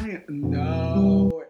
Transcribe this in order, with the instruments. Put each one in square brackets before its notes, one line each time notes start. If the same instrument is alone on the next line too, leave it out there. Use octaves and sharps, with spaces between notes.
[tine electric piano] F2 B2
[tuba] G3